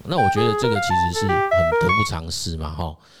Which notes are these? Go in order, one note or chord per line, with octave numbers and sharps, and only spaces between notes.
G5
G#4
A#4
F5
A5
A4
G4
E5
A#4
C#6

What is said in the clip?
那我觉得这个其实是很得不偿失嘛哈。